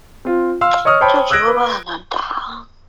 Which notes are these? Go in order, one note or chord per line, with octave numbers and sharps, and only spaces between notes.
C4 F4
F5 C6 E6 F6
C#5 D#5 C#6 D#6 F6
C5 C#5 G5 A5 B5
D#6 E6 F#6 G#6 A#6 D7
B4